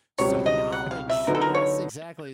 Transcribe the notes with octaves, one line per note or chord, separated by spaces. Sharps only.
C#2 B2 G3 C4 C#5
D#5
F#5
F5
E5
D3 F#3 B3 D#4 A#4
A4
A#4
C#5